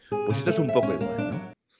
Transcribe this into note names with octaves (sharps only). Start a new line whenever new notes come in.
G#4
C#3
A3
E5
C#4
A#3
D4
F#3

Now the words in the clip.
Pues esto es un poco igual, ¿no?